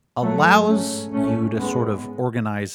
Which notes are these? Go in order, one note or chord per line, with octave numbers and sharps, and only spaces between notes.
G#2 F#3 A3
A3 C#4
G#2 A3 C#4
G#3 B3